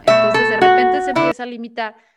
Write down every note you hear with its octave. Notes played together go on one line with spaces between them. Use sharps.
B2 A3 E5
A4
F#4
D3 E4